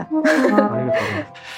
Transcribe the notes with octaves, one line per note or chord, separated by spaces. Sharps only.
D#4
D#5
C4
G#3
E5
E5